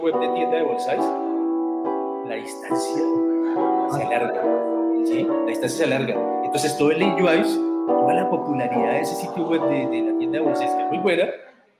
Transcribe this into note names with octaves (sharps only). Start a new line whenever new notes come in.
G3 B3 F#4
C#4 E4 G4
C#4 G4 B4
E4 G4 B4
F#3 C#4 G4 B4
A#3 E4 B4 D5
D4 A#4 C#5
A#3 D4 F#4 B4
C#4 E4 G4
G3 B3 D4
G3 A#3 C#4
E4 A#4 D5
D4 F#4 C#5 E5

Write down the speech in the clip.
web de tienda de bolsáis, la distancia se alarga. ¿sí? La distancia se alarga. Entonces, todo el link UI, toda la popularidad de ese sitio web de, de la tienda de bolsáis, que es muy buena,